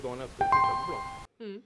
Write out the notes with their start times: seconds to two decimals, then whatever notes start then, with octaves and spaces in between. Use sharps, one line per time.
0.41 G5
0.52 C6
0.64 C6